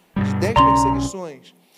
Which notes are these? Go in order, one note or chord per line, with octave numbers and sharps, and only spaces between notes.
G2 B2 G3
B1 C#3 C#4 D5 A#5 C6 F7